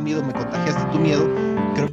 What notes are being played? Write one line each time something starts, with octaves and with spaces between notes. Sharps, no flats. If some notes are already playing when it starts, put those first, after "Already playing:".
Already playing: A2
C4
A#1
F3
C2
G3
C3
A3
G2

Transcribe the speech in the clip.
miedo, me contagiaste tu miedo, creo